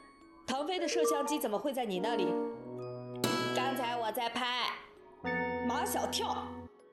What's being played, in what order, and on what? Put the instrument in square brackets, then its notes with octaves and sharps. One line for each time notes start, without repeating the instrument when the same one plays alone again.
[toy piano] D5
A#4
D6
A5
[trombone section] A#3 D4
B2
[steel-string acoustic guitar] E4
[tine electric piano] F2 B3 A#5 A6 C#7